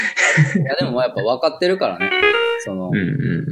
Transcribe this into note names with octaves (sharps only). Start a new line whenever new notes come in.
G4
F#4
G#4
A#4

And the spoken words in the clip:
いや、でもやっぱ分かってるからね。その、うんうん